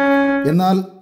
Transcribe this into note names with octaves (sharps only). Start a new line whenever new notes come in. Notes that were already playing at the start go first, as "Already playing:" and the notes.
Already playing: C#4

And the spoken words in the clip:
എന്നാൽ